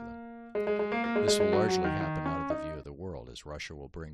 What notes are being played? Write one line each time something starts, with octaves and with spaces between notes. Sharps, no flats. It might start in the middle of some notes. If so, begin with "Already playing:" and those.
Already playing: A#3
G#3
G#3
G#3
A#3
A#3
G#3
G#3
G#3
F#3
F#3
D#3
D#3
C#4
D#4